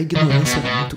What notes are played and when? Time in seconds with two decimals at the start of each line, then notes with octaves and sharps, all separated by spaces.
0.15 D#3
0.30 C#3
0.45 B2
0.64 B2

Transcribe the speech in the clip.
ignorância era muito